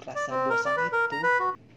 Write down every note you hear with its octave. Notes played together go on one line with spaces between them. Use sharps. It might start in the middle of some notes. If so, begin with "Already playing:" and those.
D5
C4
A#4
D5
B4
A#4
A#5
B4
F#4